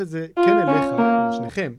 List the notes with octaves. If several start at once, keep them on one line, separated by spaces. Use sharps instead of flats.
F4
C#4
A#3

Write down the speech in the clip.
את זה כן אליך, לשניכם,